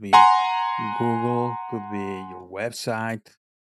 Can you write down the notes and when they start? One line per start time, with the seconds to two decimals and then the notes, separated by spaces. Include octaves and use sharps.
0.13 F#5 G#5 A#5 C6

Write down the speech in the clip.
be Google, could be your website,